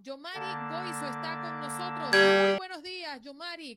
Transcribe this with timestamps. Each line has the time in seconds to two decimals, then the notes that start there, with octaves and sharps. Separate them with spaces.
0.34 D3 A#3 A5
2.13 G3 G#6